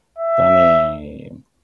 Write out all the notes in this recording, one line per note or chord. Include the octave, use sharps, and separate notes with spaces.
E5